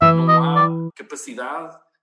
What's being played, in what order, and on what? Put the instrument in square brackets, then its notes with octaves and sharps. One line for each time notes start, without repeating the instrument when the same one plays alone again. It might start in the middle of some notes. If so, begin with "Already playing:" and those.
[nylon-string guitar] E3 [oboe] E5
[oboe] D#5
D5